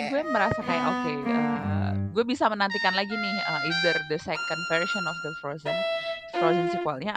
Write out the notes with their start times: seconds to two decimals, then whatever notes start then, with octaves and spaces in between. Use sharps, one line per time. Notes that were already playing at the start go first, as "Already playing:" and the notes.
0.24 D#5
0.62 B3
1.23 A#3
1.59 G2
2.70 A#5
3.11 F5
3.70 G5
4.35 F6
5.65 E5
6.33 F4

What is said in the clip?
gue merasa kayak oke okay, uh, gue bisa menantikan lagi nih uh, either the second version of the Frozen Frozen sequelnya